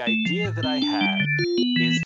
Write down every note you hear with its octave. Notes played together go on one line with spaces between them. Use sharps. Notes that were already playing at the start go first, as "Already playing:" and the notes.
A3
F3
A2
C4
D4
G3
D3
F4
B3
E3